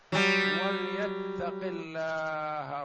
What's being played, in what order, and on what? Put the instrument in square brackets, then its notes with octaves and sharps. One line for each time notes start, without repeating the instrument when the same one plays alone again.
[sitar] F#3 G3